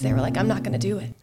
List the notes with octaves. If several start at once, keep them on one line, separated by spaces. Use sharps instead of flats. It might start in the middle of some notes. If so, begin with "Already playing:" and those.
Already playing: C3 D4
A#2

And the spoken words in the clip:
They were like, I'm not going to do it.